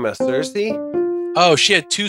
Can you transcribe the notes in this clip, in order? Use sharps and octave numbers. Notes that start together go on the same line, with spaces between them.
C4
D4
F4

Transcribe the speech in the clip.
about Cersei? Oh, she had two